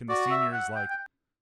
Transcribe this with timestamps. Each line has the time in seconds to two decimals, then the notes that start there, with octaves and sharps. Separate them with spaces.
0.09 F#4 D5
0.31 E5
0.53 F#5
0.76 G5
0.90 G5